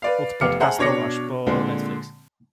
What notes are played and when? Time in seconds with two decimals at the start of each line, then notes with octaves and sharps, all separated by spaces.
0.02 B4 D5 F5
0.41 F1 B3 F5 D6 F6 C#7
0.60 G#4 C5 E5 F#5 A5 A#5
0.78 B2 D4 C#5 D6 A#6 C#7
1.46 A#2 D3 G#3 C4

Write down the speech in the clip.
od podcastov až po Netflix.